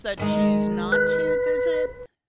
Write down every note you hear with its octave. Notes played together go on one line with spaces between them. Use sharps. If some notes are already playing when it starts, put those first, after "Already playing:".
E2 D#3 G#3
B4